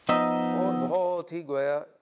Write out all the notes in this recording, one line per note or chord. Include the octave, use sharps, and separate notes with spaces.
F3 B3 D#4 D#5 E5